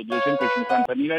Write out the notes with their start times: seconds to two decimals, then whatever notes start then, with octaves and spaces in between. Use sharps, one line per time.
0.12 C#5 F5 G#5
0.40 B4 F5 G#5
0.69 D#5 F#5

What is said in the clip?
250.000